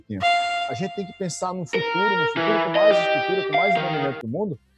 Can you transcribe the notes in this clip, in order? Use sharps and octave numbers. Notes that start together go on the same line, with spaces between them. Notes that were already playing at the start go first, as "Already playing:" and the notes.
F5
A#4
E3
D#5
G4
F5
D#3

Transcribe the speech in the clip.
tenha. A gente tem que pensar no futuro, no futuro com mais estrutura, com mais entendimento do mundo,